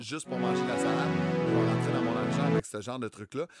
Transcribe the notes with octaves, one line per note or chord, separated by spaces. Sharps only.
C#3 F#3 B3 F#4
E2 E3 C#4 F#4
F#2 E3 B3
E2 B2 A3 E4
E2 B2 B3
C#3 E3 A3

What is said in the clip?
juste pour manger de la salade. Je vais rentrer dans mon argent avec ce genre de truc-là.